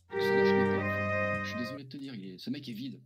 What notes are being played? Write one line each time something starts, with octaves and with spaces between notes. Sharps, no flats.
G2 G3 G4 A#4
C5 D#5